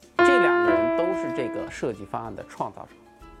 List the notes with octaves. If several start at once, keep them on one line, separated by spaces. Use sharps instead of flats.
F4
E4